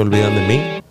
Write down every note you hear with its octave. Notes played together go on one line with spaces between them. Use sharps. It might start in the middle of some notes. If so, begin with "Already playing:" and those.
C#2 G3 G4 A4 C#5 D5 G#5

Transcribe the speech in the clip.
olvidan de mí.